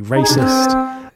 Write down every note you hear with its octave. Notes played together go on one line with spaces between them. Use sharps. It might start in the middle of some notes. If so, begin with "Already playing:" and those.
D#4
G#4
D4
C4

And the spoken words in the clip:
racist.